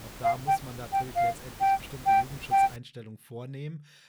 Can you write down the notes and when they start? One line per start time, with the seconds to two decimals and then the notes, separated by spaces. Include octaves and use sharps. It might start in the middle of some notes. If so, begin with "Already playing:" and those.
0.24 F5
0.47 G5
0.92 G5
1.16 F5
1.61 G5
2.06 G5
2.51 G5